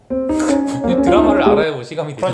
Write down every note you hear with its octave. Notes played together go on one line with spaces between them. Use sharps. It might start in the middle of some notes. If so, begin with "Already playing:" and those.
C4
D#4
C#4
A#3
C4
C#4
F4
D#4
C#4
G#3